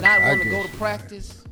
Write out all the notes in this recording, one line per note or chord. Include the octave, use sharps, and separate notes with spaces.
B6